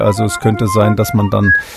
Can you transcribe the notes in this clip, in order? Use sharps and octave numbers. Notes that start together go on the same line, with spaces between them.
B5
F5
F4
G5
F4
C6
F4
F5
A#5
D6
G#6